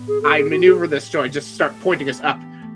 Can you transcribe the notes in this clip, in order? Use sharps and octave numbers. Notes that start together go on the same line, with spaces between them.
G#4
A4
G#4
F#4
G#4